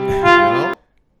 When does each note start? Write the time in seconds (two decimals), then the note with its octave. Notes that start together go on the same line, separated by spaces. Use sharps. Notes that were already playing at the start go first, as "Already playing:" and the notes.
Already playing: C3 G3 C4
0.24 F4